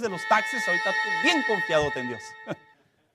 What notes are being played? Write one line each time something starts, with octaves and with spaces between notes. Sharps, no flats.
A4 A#6